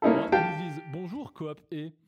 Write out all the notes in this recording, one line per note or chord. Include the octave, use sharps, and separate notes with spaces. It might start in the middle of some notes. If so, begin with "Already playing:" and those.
A#3 C#4 D#4 E4 A4
G4 F5 G5 A5